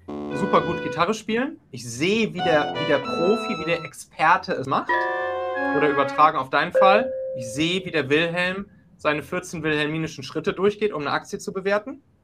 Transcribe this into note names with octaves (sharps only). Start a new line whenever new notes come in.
D2
B4
F2 C3 F#5
B4 D5
A3 B3 E6
D#3
F4 F#4 C5 D5 D#5
C#4 G#5
C5 D5